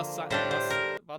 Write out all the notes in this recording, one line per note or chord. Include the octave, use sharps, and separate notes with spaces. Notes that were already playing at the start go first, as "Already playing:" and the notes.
Already playing: D3 F3 A#3 D4
A2 G3 D4 C5
C5
A#4